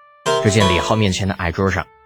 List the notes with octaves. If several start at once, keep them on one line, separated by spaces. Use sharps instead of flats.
C3 A#4 C5
F3 A3 B4 C#5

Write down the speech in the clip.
只见李浩面前的矮桌上。